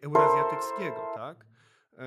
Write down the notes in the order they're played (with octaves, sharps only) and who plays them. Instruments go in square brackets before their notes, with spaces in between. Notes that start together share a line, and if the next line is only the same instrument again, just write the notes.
[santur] E4 A4 A#4 C5